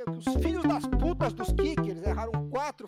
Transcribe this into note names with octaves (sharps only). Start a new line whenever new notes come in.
E3
C4
D2
E4
D3 D4
C4
G1 B3
C4
D3 E4
F#4
A1
G4
E3 G4
D2
D3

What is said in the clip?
é que os filhos das putas dos kickers erraram quatro